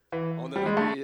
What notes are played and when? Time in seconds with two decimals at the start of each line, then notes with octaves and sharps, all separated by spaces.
0.12 E3
0.56 G3
0.66 G#3
0.77 A3